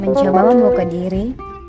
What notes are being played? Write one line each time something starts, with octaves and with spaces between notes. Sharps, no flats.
C3
C#4
C#3
F#4
B3